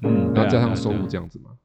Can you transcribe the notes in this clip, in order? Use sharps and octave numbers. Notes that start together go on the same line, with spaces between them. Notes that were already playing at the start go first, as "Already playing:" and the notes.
A#2 C#3 G#3 A#3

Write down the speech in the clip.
嗯，然后加上收入这样子嘛。